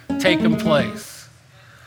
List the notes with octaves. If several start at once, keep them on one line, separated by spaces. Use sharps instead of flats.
C#4
D#4
A3
G#3
G#3
G#3